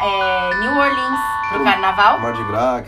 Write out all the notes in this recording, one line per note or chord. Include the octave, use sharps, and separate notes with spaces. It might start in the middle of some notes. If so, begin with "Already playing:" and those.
Already playing: B5 D6
F#6
A6
C#6
A5
D7
F#7
A6
D6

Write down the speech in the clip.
é, New Orleans pro, pro carnaval. Mar de Gras.